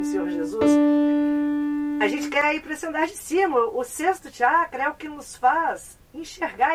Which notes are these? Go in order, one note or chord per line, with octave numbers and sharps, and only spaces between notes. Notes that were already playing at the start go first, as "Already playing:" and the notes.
Already playing: D4
D4